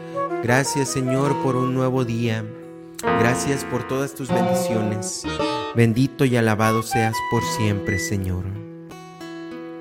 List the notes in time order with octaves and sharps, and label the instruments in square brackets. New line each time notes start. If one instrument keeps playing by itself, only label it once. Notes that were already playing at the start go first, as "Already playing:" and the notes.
[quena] C#5
F4
A4
A#4
D#5
E5
A#4
C#6
[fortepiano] F2 A#3
[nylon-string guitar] B2 F#3 [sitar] F3
[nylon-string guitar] F#3
[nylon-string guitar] D#2 [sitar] D#4 A#4
[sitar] D#4 A4 [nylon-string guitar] D5
[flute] C#6
G5
B5
B6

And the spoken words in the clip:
Gracias Señor por un nuevo día. Gracias por todas tus bendiciones. Bendito y alabado seas por siempre, Señor.